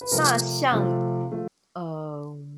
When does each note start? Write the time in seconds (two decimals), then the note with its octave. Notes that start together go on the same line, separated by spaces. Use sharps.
0.01 B4
0.12 C3 F3 A3 A#4
0.71 C3 F3 A3
1.32 F3 A3